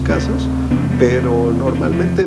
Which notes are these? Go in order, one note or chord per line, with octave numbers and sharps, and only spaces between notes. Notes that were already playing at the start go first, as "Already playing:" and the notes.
Already playing: D2 C3
A3 C4
E2 C3 B3 D4
A3
G3 B3
A3 C4
D4
C4
B3
F3 A3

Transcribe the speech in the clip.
casos, pero normalmente,